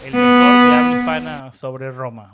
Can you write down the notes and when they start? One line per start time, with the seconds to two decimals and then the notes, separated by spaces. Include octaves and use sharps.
0.15 B3